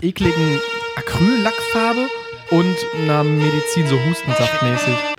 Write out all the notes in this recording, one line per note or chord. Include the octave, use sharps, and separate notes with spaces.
A#4
A#4
A#4
A4
A#4
E4
D#4
D4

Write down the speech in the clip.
ekligen Acryllackfarbe und einer Medizin, so Hustensaftmäßig.